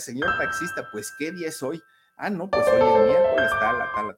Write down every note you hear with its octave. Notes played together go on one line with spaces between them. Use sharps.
G6
E6
D5
C5
A4
C5
C5
E5
G6
D6
C6
C6